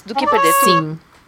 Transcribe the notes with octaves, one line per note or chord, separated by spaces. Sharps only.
C#4
D#4
D5
A4
C#5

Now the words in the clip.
do que perder tudo. Sim.